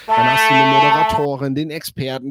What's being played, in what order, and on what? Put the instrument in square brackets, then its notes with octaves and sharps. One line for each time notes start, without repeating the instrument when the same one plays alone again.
[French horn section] A3 [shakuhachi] A5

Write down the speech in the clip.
Dann hast du eine Moderatorin, den Experten.